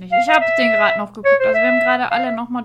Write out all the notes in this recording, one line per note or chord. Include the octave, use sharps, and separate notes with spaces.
F5
F5
E5
C#5
C5
E5
F5
E5